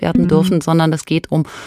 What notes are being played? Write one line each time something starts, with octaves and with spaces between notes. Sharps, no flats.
B3
F3
F#3